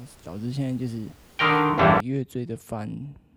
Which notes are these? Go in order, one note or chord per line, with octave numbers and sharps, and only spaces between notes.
D3 D#3 A#4 G5
A1 E2 G2 D3 E3 G3